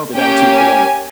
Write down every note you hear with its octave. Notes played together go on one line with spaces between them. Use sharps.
A#3 C#4 G4 G5
G#5